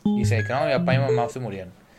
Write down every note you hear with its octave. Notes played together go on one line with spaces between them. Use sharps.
G#3
G#2
G#6
E5
F3
B2
A4